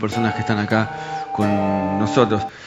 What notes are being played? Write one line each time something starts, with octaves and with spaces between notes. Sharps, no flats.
C#4 A4 F#5
D3 D#3 B4 G5
D3 F3 D#5 A5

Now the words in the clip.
personas que están acá con nosotros.